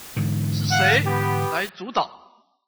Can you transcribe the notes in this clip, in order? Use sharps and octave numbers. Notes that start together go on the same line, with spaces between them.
G#2 D3 E3
F5 F#5
B3 G4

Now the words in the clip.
是谁来主导？